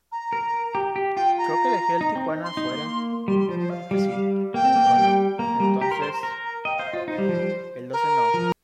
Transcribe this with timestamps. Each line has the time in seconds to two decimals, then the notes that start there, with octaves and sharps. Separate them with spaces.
0.12 A#5
0.33 A#4
0.75 G4
0.96 G4
1.16 F4 G5
1.38 A#5
2.01 D#4
2.15 C4
2.29 D#4
2.44 C6
2.57 D#4
2.72 A#3
3.28 G3 C6
3.39 C6
3.49 F3 C5
3.59 C5
3.70 F5
3.91 G3
4.12 G3
4.54 A#3 G5
4.65 C4
4.76 A#3
4.86 A#3
4.97 G3
5.38 A#3 A#5
5.60 G3
5.81 G4 A#5
5.91 A#4 C6
6.02 C5 C6
6.13 A#5
6.23 A#4 A#5
6.45 A#5
6.65 D#5 G5
6.77 F5
6.79 C5
6.87 D#5
6.93 F4 C5
7.08 D#4 C5
7.18 G3
7.29 F3
7.39 G3
7.93 A#4
8.34 F3